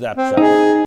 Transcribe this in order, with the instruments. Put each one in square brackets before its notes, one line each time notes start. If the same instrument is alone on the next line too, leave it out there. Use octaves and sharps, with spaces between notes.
[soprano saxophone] C4
[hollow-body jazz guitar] D#4 [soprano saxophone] G#4